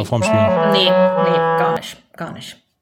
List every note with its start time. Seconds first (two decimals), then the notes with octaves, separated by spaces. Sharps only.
0.21 F#3
0.26 A3
0.48 F#3
0.57 E3
0.85 F#3
1.15 E3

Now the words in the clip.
oder vorm Spiel noch. Nee, nee, gar nicht, gar nicht.